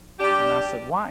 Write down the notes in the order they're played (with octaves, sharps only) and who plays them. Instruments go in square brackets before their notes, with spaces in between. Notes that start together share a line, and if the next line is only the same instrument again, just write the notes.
[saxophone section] G3 D4 G4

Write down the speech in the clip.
And I said, Why?